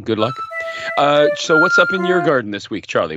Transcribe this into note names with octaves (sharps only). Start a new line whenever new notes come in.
E6
E5
D5
F6
F4